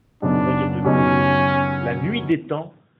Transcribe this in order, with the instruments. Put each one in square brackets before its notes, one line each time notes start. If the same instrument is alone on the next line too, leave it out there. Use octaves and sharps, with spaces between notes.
[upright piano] F#2 C#3 F#3 B3 D#4 [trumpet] D4
[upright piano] F#2 C#3 F#3 B3 D#4 [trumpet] C#4